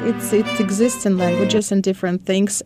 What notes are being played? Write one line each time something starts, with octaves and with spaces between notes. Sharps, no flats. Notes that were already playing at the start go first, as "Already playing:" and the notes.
Already playing: A#2 G3 B3
D5
C5
A2 F#3 A#3 D#4 C5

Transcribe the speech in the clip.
It's it exists in languages and different things.